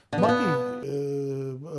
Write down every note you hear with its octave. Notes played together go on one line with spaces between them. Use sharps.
D3
B3
F3
B3